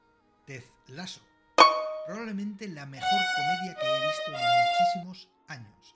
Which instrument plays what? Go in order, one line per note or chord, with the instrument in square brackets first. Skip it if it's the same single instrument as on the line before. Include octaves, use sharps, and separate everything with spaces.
[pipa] D#5 C#6
[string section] F#5
D#5
F5